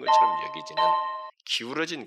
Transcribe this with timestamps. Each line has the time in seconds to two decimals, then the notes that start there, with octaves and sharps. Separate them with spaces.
0.07 D#5 A5 C6
0.77 D#5 A5 C6